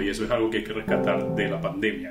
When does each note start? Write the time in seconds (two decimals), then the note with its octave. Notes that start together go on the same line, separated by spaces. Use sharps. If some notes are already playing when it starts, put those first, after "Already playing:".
Already playing: A3
0.87 C3 F#3 G3 C4 F#4 A4
1.28 E3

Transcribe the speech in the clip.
Y eso es algo que hay que rescatar de la pandemia.